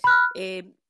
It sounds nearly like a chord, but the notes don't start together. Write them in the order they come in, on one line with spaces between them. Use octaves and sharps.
B5 F#6 F6